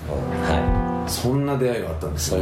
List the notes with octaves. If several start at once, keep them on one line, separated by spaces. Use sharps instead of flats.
F3 B3 G4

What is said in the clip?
うんはい。そんな出会いがあったんですね。